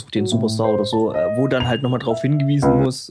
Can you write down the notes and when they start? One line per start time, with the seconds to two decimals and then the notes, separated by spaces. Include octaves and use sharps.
0.16 F#3
0.32 A2
0.64 C5
0.93 A5
1.14 D#5
1.60 F7
2.10 E5
2.62 C#2